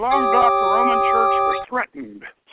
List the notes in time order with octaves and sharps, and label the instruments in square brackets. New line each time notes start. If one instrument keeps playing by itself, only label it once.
[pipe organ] G4 C#5 G5 D6 D#6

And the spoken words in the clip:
Languedoc, the Roman Church was threatened